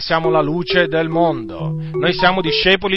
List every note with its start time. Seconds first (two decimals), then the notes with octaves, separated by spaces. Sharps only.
0.24 F#4
0.70 G4
1.12 E4
1.59 D#3
1.94 F#4
2.19 A#5
2.46 A4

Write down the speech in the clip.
siamo la luce del mondo, noi siamo discepoli